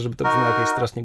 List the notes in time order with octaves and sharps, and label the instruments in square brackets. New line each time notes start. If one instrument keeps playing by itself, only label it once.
[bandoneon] D#4 F#4 A#4